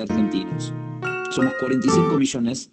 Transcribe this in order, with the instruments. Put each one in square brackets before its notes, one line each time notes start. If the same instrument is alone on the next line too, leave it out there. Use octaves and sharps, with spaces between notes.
[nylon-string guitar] A3 [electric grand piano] D#4 F4
[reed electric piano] B2 D#3
[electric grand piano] F#4 F6 E7
[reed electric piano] C5 [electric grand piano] D#6 F6 A#6
[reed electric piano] E3 G3 B3 [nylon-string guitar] A3 G4 [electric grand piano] A4 [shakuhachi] D6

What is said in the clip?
argentinos. Somos 45 millones